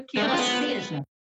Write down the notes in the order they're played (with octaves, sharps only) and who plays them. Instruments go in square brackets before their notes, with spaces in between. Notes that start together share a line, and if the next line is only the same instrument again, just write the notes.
[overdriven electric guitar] G#3
D4
C4
F4
B3